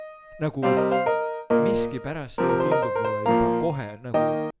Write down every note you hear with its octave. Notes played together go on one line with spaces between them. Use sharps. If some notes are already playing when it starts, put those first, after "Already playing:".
Already playing: D#5
C3 G3 C4 C5 F5
A#4 D#5
C5 F5
A#4 D#5
A#2 A#3 A#4 D#5
C3 F3 C4 A#4
A#4
C5
A#4 D#5
C5
A#4
C5
A#2 F3 A#3 F5 A#5
D#3 A#3 D#5 G5